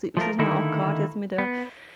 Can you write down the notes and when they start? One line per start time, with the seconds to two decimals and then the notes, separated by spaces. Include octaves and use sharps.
0.17 F3 A3 F4 A#4
0.39 D3 D#3 A3 A#3 D#4 E4
1.38 B3